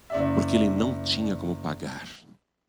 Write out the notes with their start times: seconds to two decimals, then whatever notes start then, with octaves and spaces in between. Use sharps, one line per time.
0.10 F#1 D5 E5